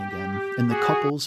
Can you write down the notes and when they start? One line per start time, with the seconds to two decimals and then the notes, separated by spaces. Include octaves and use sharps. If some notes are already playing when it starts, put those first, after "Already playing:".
Already playing: G4
0.71 F#4 G#4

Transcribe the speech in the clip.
again, and the couples